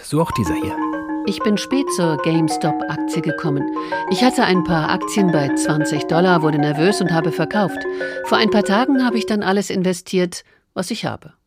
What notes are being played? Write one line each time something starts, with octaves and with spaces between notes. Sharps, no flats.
A#5
C6
D#4 C#6
A#4
A#5
D#4 C6
C#5 C#6
D#4
A#4
C5 C6
C5
F4 C#6
F4 C6
C5 A#5
C5 C6
D#4 G#5
A#4 F#5
D#4 F#5
C#5
D#4
A#4
C#5
F#4
D#4
A#4 C6
C#5 A#5
F#4 G#5
F#5
D#4 G#5
G#4
D#4 C6
C#5 C#6
D#4 C#6
G#4 C6
D#4 F5
D#5
F#4 C#5
D#4 D#5
C#5
D#4 C#5
F#4 F5
C#4 F#5
F#4 A#5
A#5
C#4 G#5
C#5 F#5
C#4 F5
D#5
F#4 F5
C#4 D#5
F#4
C#4
C#5 D#5
C#4
D#5
F#4
C5 D#5
D#5
C5
A#5
F#4 C6
F#4
C5
C5
C#5
F#4